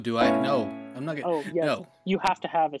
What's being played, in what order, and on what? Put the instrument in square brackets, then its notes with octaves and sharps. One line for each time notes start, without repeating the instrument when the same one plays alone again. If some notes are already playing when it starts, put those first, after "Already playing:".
[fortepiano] A2 B3 C#4 E4 C#5 F5